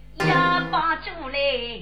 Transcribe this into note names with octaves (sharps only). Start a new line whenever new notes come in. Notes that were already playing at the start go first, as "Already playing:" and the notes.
D#3 E3 F4 G4
C4